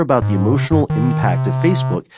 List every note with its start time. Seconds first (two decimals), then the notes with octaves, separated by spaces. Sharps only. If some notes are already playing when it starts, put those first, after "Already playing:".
0.22 G#2
0.55 C3
0.72 G2
0.90 D#3
1.23 C3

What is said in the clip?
about the emotional impact of Facebook